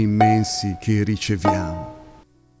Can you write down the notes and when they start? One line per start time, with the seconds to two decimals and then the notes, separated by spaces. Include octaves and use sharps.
0.21 F#5
1.45 D#4 A5